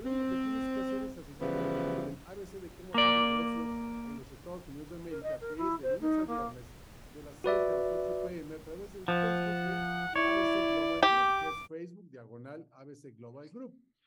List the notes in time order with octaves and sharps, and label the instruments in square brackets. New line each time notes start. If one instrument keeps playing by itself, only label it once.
[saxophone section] C4
C#3 E3 F3 G3 B3
[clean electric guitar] A#3 D5
[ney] A#4
D#5
A#4
E4
C5
D#4
A#3
[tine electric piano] F#4 B4 D5 E5
[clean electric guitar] F3 [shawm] F#5
[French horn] E4 [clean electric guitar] C#5 [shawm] D5
[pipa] G4 [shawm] D6